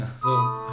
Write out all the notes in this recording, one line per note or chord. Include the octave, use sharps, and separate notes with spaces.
A3 E4 B5 D#6